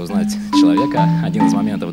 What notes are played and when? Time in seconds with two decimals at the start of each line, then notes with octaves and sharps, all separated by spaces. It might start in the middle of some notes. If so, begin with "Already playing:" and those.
0.10 G#3
0.53 D4 B5
0.77 B5
0.97 E3 A5
1.40 A3 C#4 A5